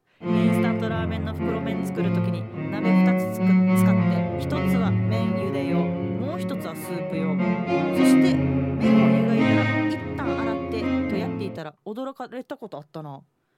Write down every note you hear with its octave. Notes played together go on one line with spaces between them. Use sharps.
A2 F3 A3
F2 D#3
F#2 C#3 F3 A3
F#3
A2 F3
F2 D#3 F#3
F#3
A2
F#3
A2 F#3
F3
F2 C#3
F#3
A2
F#3
F#2 C#3
F3
A2 F#3
F#3
F#2 D#3
F#3
F#2 C#3 F#3
F3 A3
F#2 D#3 C#4 F4
C4 D#4
F2 C#3
F#2 C#3 A3 C4
A2 C4 D#4
F2 C#3
C#4 F4
F2 C#3
C4 D#4
A2 F3 A3